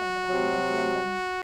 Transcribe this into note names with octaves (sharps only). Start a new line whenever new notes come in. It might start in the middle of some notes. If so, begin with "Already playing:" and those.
Already playing: F#4
C3 F#3